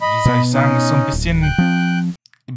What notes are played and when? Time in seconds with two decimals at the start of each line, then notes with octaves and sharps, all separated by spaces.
0.01 D#5 B5
0.25 B2 B3
0.54 C#4 D#4
1.13 D1
1.42 G5 F#6
1.58 F3 C4